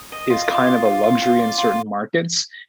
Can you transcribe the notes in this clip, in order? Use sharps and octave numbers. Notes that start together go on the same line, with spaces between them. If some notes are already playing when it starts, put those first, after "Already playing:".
Already playing: D#6
D#5
F4
F4 D6
F4
F4
F4
F4
D5
F4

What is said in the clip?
is kind of a luxury in certain markets,